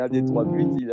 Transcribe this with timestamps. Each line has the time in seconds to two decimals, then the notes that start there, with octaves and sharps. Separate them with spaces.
0.10 C3
0.29 D#3
0.44 F3
0.52 D#3
0.58 C#3